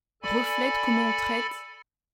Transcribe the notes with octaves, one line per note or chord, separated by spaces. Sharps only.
A4 D5 G#5 B5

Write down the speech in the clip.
reflète comment on traite